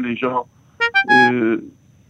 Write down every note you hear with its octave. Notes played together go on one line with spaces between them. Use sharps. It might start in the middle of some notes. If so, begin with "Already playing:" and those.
A#4
G5
G#5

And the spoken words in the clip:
Les gens, euh,